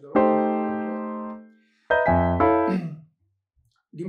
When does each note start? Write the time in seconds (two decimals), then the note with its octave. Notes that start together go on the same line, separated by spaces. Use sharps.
0.15 A3 D#4 G4 C5
1.90 B4 D#5 E5 A#5 G6
2.06 F2 E5 G#5 B6
2.40 E4 A4 C#5 F5 B5